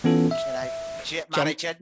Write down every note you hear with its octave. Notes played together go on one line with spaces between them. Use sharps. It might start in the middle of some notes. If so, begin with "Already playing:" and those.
E3 B3 C#4 F4 A4
E5